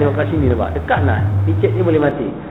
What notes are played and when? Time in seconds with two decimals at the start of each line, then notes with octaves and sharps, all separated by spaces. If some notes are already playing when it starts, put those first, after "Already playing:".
Already playing: G#2
0.36 E2
0.45 F2
0.56 E2
0.97 F#2
1.19 G2
1.26 G#2
1.33 G2
1.59 A2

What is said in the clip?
Tengok kat sini nampak? Dekat lah Picit ni boleh mati.